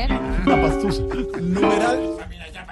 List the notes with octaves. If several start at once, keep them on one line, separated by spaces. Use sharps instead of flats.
C2 C3
C#4 G4 F#5
E4 F4 A4 D#5 G5 C6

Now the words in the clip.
Una pastusa. Numeral,